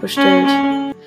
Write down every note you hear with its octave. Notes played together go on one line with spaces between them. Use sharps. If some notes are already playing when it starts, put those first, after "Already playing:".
C#4
C#4